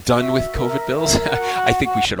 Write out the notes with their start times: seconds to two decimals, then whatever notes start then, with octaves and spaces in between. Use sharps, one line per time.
0.10 F#4 E5
0.54 A#4
0.97 A#4 E5
1.26 F#5
1.40 F#4
1.55 F#5
1.83 F#4 F#5